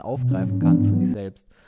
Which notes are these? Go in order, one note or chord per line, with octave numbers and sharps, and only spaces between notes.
B2
F#3 C#4
G#2
E3 B3 D4
G#2
F#3 B3